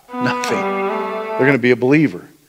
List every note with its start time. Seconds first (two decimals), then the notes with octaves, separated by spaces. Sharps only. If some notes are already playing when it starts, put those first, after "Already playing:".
0.10 B3
0.49 G3
0.89 A3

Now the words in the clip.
Nothing. They're going to be a believer.